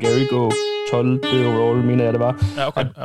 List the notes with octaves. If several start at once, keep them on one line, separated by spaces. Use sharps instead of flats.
G#4
G#4
D4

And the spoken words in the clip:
Gary go 12. overall, mener jeg det var. Ja, okay, ja.